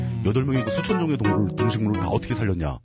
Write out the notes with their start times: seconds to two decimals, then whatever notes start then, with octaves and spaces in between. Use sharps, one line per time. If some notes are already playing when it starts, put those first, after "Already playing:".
Already playing: E2 B2 F#3
0.54 A2 F#3 D#5
0.67 C#5
0.78 B4
0.89 F#4 A4
1.24 G#2 D#3 F#3 D#4 F#4
1.59 D#4 F#4
1.94 F#2 E3 E4
2.30 D#4